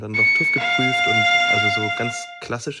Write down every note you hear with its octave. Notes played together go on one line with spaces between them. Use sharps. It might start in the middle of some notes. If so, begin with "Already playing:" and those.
C#7
F5